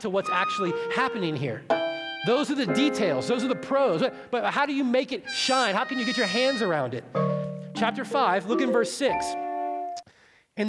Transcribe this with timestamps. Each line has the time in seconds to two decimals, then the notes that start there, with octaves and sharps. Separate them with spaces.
0.23 D#6
0.69 A#4
1.70 E3 D4 E4 G5
2.66 G#3 C4 F4 G#4
5.28 G5
5.75 D#5
7.15 D3 F#3 A#4 D5 D#5 C#6
7.30 D5
7.75 G#3 D4
8.11 A#4
8.51 E4 F#4 D#5
8.67 C5
9.09 D4 F#4 F5 A5 D7